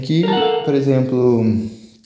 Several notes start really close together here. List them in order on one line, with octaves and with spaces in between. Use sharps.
A#4 A5 F#5 A4 F5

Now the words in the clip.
que, por exemplo,